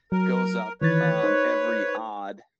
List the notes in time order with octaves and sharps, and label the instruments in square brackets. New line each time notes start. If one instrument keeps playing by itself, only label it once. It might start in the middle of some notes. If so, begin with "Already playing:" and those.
[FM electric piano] F#3 [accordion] A#4
[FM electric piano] D#3 E3 A6 [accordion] B4 C#5
[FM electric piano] D#4 C5